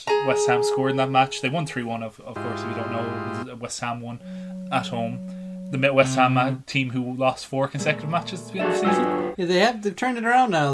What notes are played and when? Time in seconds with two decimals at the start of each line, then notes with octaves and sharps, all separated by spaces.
0.07 G#4 A#5
2.36 G#2 E4 F4 G4 D#5 C6
4.20 F#3
6.03 C3
7.78 A#2 G#3 A3
8.59 D4 F#4 G#4 A4 E5
8.85 F#3 F4 G4 B4 C#5 G#5 E6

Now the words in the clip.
West Ham scored in that match, they won three one. Of of course, if you don't know, West Ham won at home. The West Ham uh, team who lost four consecutive matches at the end of the season. Yeah, they have they've turned it around now.